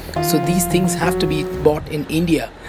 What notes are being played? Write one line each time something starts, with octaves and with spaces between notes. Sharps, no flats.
D#3 F4
F3
D#3
F3
D#3
F3
D#3 F#3 F#4
F3
D#3
F3